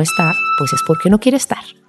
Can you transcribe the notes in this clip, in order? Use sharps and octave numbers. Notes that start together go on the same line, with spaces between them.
E6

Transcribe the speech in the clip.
está, pues es porque no quiere estar.